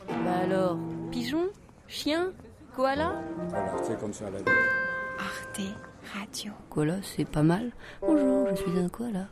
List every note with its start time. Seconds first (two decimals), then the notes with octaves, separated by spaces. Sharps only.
0.08 A#2 E3 A#3 G4 A4
2.96 F2 G4 B4
3.09 D#4 E4 A#4 D#5 G5
3.37 F3 D#5
3.52 D5 E5 F5 G5 A#5
3.72 F4 G4 A4 C5 D#5
4.47 C5
8.02 G3
8.57 G4